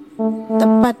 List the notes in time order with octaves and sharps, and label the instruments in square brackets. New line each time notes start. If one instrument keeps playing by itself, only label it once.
[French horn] A3
A3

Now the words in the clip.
Tepat